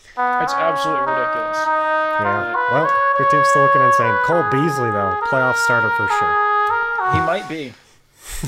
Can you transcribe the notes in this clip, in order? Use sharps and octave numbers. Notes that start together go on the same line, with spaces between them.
B3
C#4
D#4
D#4
F4
B4
C#5
C#5
B4
G#4
A#4
G#4
A#4
F#4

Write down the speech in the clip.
It's absolutely ridiculous. Yeah. But- well, your team's still looking insane. Cole Beasley, though, playoff starter for sure. He might be,